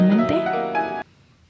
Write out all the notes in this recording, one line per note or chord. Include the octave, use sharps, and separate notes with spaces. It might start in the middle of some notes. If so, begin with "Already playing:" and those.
Already playing: D#3 F#3 D#5
F#3
E5
E4
F#5
A#3
E4 G#5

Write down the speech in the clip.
mente,